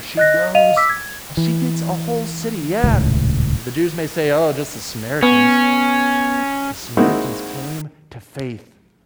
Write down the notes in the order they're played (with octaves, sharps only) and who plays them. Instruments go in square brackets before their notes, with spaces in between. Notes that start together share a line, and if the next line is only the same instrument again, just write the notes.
[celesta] D#5 F#6 A#6
D#5 F5 D#7 F7
D6 E6 B6
G#6
[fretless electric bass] E3
D#1 C#2 A2
[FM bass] B3 [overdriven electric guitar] C#4
[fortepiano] G#3 A#3 C4 D#4 E4 F#4